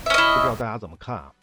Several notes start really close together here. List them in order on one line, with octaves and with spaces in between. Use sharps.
E5 C#4 D#5 E4